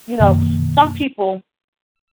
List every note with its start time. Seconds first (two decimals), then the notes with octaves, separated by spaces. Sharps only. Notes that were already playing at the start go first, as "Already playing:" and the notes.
0.20 F#2 B2 D#3 A#3